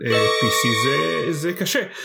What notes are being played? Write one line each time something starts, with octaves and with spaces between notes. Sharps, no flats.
A4 B4 D#5 C#6 D6 A#6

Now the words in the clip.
uh, PC זה זה קשה